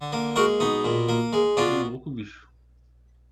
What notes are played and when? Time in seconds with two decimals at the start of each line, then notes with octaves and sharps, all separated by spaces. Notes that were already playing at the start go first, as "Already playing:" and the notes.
Already playing: D3
0.13 A#3
0.36 G#3 F#4 A#4
0.60 B2 D#4
0.85 A#2
1.09 A#3
1.33 G#3
1.57 B2 D4 F4